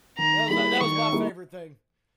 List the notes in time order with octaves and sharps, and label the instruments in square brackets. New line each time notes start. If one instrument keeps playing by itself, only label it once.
[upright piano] D#3 [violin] A#5
[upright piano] G3 A#3 E4 G#4 [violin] B5
[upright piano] D#3 [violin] C#6
[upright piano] G3 A#3 E4 G#4